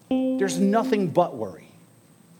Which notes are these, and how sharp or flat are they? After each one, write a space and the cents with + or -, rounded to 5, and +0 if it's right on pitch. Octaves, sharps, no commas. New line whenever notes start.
C4 -10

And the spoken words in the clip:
there's nothing but worry.